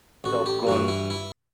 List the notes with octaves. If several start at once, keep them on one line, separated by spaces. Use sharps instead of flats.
A1 F#4
G4
G2 E3 F#4
E4
E4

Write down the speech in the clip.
Top Gun,